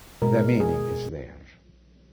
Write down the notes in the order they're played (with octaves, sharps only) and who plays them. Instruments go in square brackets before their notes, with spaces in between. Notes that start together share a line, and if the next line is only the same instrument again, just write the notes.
[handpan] B2 G#3 A#4
G#4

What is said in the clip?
The meaning is there.